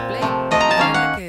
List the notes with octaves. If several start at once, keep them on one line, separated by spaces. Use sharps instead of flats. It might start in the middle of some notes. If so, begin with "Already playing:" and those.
Already playing: A#2 C4
C3 F3 A3
C3 F3 A3 D#5
A#5
A5
D#3 A#3 C#4 F5
F#5